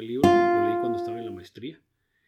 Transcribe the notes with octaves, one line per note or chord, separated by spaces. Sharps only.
F4